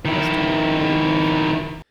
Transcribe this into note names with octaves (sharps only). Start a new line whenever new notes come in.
D#3 E4